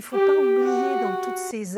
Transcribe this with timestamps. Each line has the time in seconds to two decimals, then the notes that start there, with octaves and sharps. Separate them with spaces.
0.12 G4
0.62 F#4